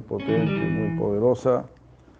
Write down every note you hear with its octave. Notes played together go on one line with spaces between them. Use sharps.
C#4
E3
D#3
G3
E3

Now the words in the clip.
potente, muy poderosa,